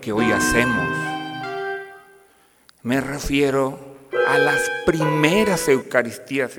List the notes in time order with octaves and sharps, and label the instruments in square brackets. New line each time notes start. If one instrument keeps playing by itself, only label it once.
[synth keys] D#3 B3 F#4 [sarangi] C5
[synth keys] C3 D#3
[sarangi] G5
[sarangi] G4 [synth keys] F5
[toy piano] F#4 A#4 B4 [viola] G5 G#5
[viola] E4 B4 [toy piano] C5 B5